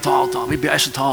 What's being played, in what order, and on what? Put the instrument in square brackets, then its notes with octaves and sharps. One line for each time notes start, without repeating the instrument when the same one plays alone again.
[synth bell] F#4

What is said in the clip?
ta og vi blir eisen ta